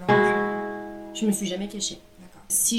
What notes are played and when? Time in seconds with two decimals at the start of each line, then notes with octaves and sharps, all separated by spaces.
0.09 G#3 E4 F#4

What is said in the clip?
linge euh Je me suis jamais cachée. Si